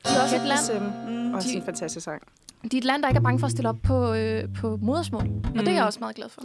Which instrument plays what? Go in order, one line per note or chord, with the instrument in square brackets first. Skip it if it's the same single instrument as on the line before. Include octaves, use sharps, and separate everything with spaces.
[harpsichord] C3 A#3 A#4 F#5 D#6
[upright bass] A#2 E4
G2
E2 G#2
D3 B3